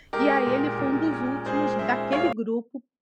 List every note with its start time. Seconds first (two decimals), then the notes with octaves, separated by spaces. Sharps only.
0.13 G#3 G4 A#4
0.47 A#2
0.79 A#2
1.13 C#4
1.46 G#3 G#4 C5
1.79 C#4 C5 E5
2.12 A#2 C#5 F5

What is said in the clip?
e aí ele foi um dos últimos daquele grupo,